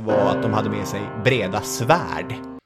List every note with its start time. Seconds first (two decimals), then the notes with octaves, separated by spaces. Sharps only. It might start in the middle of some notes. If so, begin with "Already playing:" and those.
0.09 D#2 C3 C5 D5 F#6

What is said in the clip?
var att de hade med sig breda svärd.